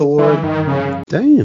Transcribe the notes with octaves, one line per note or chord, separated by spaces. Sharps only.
E3 G3
G2 D#3
C#3 F3